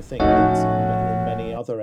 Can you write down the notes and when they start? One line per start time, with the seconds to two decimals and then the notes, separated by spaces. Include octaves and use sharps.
0.20 A2 F3 A3 C#4 D#4 F#4 C#5 F#5